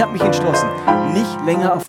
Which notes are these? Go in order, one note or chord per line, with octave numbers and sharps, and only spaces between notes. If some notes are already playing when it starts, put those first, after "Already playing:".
Already playing: F2 D3 F3 C5 D#5
F2 D3 F3 B4 D5
C5 D#5
G#2 F3 G5 B5
F3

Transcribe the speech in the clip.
habe mich entschlossen, nicht länger auf